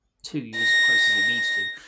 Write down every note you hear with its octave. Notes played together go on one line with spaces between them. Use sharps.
A#6